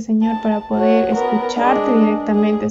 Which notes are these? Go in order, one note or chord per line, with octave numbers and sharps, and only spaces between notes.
A5
F#4 C#5
B3 A#4
G#3 D4
G#4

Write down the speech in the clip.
Señor, para poder escucharte directamente,